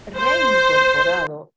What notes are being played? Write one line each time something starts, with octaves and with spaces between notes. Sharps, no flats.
C5